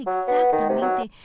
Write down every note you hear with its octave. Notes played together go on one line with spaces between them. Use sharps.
F#3
B3
D#3
C3
F#3